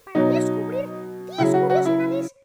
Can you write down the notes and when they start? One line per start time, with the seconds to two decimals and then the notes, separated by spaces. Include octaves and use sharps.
0.15 B2 F#3 D#4
1.38 C#3 F#3 E4
1.54 F#4
1.70 F#4
1.85 E4